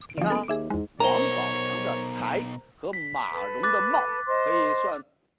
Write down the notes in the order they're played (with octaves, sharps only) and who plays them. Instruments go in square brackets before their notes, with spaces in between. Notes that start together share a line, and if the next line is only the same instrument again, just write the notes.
[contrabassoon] F#1 [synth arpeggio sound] D3 F3
[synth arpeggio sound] B3 A4
[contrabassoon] D#2 [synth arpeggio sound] G#4 E5 D6
[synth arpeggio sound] E2 G#3 [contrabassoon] G#2
[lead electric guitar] B2 D#4 [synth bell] A#4 C5 [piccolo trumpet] C#5 [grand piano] A#5
[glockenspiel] B6
[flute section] A4 B4
[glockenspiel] D6 F#6 A6
[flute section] C5 D#5 C6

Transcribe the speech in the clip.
你看啊，王宝强的财和马蓉的貌可以算